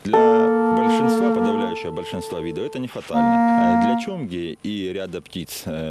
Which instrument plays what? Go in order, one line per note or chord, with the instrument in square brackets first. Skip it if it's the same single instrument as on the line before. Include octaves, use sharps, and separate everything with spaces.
[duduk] A#3 [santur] A4
[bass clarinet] A#3